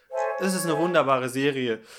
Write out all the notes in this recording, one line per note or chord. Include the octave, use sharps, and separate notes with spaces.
A4 C5 C#5 E5 G#5
A4 C5 E5 G#5